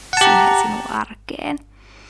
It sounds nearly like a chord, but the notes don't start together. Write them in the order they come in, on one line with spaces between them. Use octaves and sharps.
F#5 A5 G4 A#5